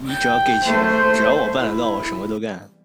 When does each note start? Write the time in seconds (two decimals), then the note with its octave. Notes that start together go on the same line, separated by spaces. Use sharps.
0.11 G5
0.65 A3 C5
1.59 E4